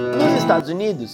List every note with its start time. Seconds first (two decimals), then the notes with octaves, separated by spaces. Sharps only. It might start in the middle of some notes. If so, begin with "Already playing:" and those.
Already playing: B2
0.13 E5
0.20 E3 A3 C4 F#5
0.36 B5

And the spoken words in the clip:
Nos Estados Unidos.